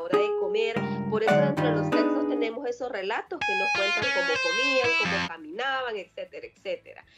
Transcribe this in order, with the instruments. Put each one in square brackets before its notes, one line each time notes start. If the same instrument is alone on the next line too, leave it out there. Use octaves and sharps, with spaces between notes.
[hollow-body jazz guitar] G#4
C#2 G2 A#4
D3 F#3 G#3 D5 F#5
G2 D#3 G3 F4
B3 D4 D#4 G#4 B4
[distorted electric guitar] G#5
F4
C#4
C5
E4
F2